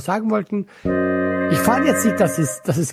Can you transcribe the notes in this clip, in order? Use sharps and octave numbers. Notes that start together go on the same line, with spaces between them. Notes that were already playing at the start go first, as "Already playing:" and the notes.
F#2 C5 D5 D#5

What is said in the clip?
sagen wollten. Ich fand jetzt nicht, dass es, dass es